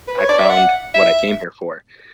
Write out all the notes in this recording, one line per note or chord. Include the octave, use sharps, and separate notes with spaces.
B4
C#5
D5
E5
F#5
E5